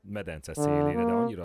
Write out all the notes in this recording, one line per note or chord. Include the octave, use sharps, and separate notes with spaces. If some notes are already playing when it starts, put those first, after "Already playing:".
D3
A#3